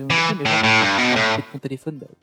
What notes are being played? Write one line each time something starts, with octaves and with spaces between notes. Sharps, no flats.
E3
A2
A2
G2
B2
A2